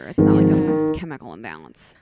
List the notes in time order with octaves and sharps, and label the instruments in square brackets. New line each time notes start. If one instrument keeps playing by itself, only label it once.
[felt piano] G#1 G#2 F3 [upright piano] D#3
[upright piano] D#3